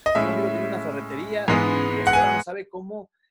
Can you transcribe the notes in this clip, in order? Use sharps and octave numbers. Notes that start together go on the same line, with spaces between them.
D#5
A2 G#3 C#4 E4 E5
G#2 E3 G#3 B3
F#5
G#5